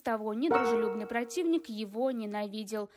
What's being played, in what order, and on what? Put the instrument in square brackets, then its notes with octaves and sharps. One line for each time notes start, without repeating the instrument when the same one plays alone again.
[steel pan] A#4 F#5 A#5 C#6 E6